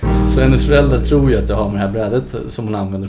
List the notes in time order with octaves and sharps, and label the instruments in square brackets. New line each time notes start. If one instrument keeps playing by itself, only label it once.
[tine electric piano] A#1 [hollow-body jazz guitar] A#2 D#3 G3